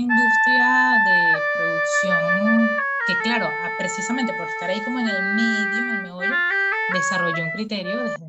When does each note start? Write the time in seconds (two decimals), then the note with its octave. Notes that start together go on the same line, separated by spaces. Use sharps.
0.10 A5
1.35 D5
2.58 D5
2.79 C#5
3.00 A#4
3.21 A4
5.07 G4
6.21 G4
6.31 F4
6.51 G4
6.72 A4
6.92 C#5
7.14 C#5
7.34 E5
7.85 D5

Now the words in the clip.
industria de producción que claro, precisamente por estar ahí como en el medio, en el meollo, desarrolló un criterio desde